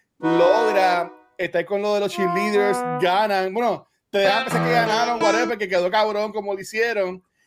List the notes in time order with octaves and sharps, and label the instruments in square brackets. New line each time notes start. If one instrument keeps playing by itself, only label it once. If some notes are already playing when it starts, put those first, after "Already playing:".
[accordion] D#4 F#4 B4
[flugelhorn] F4
B3
[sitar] C4
E2
A3
E4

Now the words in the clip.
logra estar con lo de los cheerleaders, ganan, bueno, te dejan pensar que ganaron, whatever, porque quedó cabrón como lo hicieron.